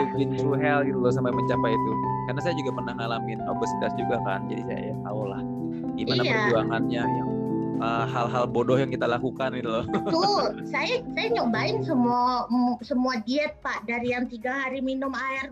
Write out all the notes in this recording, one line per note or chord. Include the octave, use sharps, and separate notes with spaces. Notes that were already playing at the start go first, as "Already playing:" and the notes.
Already playing: G3 A5
C3
C3
C4
G3
C3
C3 B5
C4 B5
B5
G3
B5
C3 A5
C3
G5
C4
G3 A5
C3
G5
C3
F5
B3 G5
B5
A5
G3
F5
C3
G5
C3 A5
B3
G3
C3
C3
B3
E3
C4
C3
A3
E3
C4
C3 A5
A3
E3
C4
C3
A3
A3
E3
E3
C4
A3
E3
E3 G5
C4
A3
E3
E3
C4
E3 F5
C3
C3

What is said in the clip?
you've been through hell gitu loh sampai mencapai itu. Karena saya juga pernah ngalamin obesitas juga kan. Jadi saya ya tahu lah gimana Iya. perjuangannya yang uh, hal-hal bodoh yang kita lakukan gitu loh. Tuh, saya saya nyobain semua m- semua diet pak dari yang tiga hari minum air